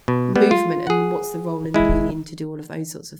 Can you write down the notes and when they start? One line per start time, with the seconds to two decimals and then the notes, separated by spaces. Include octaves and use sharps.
0.08 B2
0.36 G3 B3
0.51 F4
0.87 G#4 F#5
1.74 G#3 E4